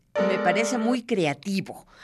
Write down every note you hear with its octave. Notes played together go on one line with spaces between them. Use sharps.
G#3 B3 A4 A#4 D5